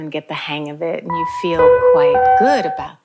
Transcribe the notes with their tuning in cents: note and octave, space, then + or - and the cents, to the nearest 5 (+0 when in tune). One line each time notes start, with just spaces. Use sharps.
B5 -5
B4 +15
G5 -40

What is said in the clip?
and get the hang of it, and you feel quite good about